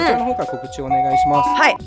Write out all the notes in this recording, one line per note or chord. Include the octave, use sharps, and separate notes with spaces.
F#5
C5
F#5
F#5
B5
D4
F#4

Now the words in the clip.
こちらの方から告知をお願いします。はい。